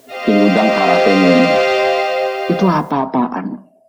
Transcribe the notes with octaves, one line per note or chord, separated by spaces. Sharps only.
G4 C5 D#5 F5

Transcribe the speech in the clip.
Syaratnya ini. Itu apa-apaan.